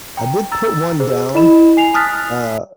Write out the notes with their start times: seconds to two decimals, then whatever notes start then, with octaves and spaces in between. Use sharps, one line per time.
0.17 G5 A#5
0.52 A#5 E6 A6
1.00 G#4 C5
1.34 E4 D#5 B5 E7
1.77 G#5 C7 F7
1.94 A5 D#6 F6 F#6 A6 B6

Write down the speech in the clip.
I did put one down. Uh,